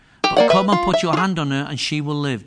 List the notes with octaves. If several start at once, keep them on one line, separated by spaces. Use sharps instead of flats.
G4
A#3 D5 F#5
B4 E5
F4
E5
F4 G#4